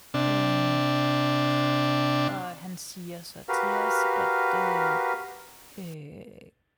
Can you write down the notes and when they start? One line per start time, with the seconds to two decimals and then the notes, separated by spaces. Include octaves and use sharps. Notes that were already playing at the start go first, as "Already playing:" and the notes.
0.14 C3 D4
3.48 F#4 G4 A#4 B4 F5